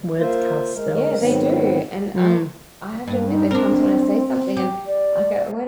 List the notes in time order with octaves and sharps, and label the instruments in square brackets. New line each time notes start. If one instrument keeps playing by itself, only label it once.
[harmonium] A#3 F4 C5 E5
G#3 A#4
G#2 D#3 F#3 B3 C4
[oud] G2 [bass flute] A#3
[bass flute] D#4
[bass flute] C4 [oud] D4 A#4
[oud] G4
[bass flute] D5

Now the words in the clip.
Words cast spells. Yeah, they do. And Mm. um, I have to admit, there are times when I say something and I go, wait